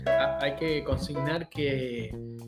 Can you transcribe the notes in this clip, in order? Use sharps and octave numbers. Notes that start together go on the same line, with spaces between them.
E4 B4 C#5 E5
E4 B4
E4 B4